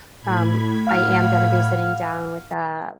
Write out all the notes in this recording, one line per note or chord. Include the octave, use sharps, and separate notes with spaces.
A2 B5 G#6
F5 F#5 F6